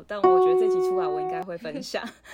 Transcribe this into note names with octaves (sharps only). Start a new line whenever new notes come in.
F#4